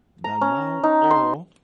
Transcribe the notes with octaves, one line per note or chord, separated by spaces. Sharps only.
A#5
C#4
D#4
C6